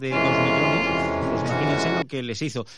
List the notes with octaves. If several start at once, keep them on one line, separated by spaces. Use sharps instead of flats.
F2 C3 E3 G#3 C#4 F4
F2 C3 E3 G#3 C#4
F2 C3 E3 G#3 C#4 F#4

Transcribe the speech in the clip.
de dos millones, pues imagínense lo que les hizo.